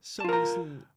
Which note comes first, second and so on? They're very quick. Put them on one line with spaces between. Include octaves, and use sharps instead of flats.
A5 F4 A#4 A#5